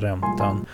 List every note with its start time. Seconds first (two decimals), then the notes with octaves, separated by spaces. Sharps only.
0.23 C2 A#2 F3 G#3 G#5 C6
0.40 G#5 C6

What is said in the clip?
räntan.